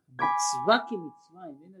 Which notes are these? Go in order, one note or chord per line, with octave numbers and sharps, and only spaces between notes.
G#5 B5 D6 G#6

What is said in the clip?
המצווה כמצווה איננה